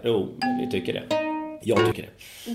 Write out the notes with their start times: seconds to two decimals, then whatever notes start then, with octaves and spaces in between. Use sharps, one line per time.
0.42 B3 G5
1.11 D#4
1.76 A2 F4 F#4 A4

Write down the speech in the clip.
Jo, vi tycker det. Jag tycker det.